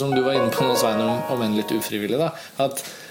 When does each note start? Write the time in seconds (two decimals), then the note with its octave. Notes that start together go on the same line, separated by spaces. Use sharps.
0.12 F#5
0.35 C#5
0.57 A#4
0.75 C#5
0.91 D#5
1.08 G#5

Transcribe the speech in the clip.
som du var inne på nå, Sveinung, om enn litt ufrivillig, da, at